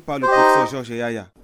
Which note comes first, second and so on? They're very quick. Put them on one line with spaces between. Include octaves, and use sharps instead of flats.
C5 G4 D#5 D#4